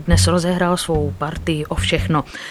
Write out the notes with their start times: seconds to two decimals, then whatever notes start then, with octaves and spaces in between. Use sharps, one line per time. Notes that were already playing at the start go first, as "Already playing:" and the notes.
0.12 F#2
0.95 F#2
1.36 E2
1.78 F#2
1.98 F#2